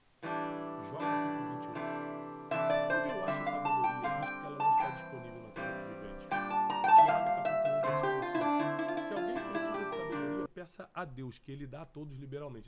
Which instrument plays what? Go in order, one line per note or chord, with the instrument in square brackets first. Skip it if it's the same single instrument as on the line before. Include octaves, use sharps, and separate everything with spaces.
[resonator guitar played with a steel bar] A2 E3 G3 D4
A2 E3 G3 D4
C3 E3 A3 D4
C3 E3 A3 D4 E5
D5
C5
D5
D3 G3 C4 E5
F5
A5
G5
D3 G3 C4 F5
G5
A5
G2 E3 C4 G5
G2 E3 G3 C4
A#2 G3 D4 G5
A5
A#5
G5
A5
E5
A#2 G3 F5
F5
E5
E5
D3 A3 C4 C5
G4
F4
E4
D4
D3 A3 C4 E4
E4
F4
E4
F4
A#2 G3 D4 E4
E4
G4
A#4
A#2 G3 D4